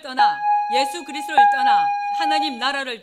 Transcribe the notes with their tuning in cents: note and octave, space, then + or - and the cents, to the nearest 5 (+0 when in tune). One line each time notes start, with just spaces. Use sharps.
G#5 +0
G#5 -30